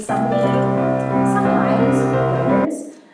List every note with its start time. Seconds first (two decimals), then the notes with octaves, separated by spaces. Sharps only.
0.09 C2 G5
0.32 D5
0.43 C3 G3 D5
0.54 C5
0.77 C2
1.11 C3 G3
1.45 C2 C5
1.79 C3 G3 A#4
2.13 C2 C5
2.35 C5
2.47 C3 G3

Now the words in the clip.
somebody, sometimes writers